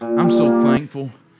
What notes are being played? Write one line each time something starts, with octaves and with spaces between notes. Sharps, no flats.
A#2
G3
A#3